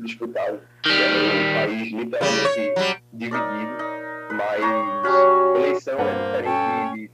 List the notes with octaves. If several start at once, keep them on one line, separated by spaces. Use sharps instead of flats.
D#3 G3
C#3 G3
C#5
F#3 G3
D#4 A#4 D5
D#4
B4
C#5 G5 A#5 D6
F#3 G3 C#4 F#4
G2 A#3 B4 C5 F#5
C#4 A4 C#5 G5